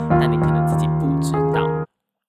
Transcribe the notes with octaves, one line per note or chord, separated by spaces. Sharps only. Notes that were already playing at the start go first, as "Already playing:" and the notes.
Already playing: D#2 A#3
D#2 F4
D#2
D#2
C#3
C#3 G#4
A#4